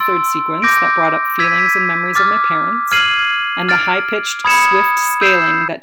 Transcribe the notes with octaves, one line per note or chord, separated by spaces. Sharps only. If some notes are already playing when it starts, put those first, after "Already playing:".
Already playing: C6 E6 A6 D7
D6 G6 A#6 D7
E6 G#6 B6 D#7
D6 F6 A6
F6 G#6 C7 D#7 F#7
F6 A6 D7
B5 D#6 G#6 C#7 E7
E6 G6 C7 E7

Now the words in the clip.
third sequence that brought up feelings and memories of my parents, and the high pitched, swift scaling that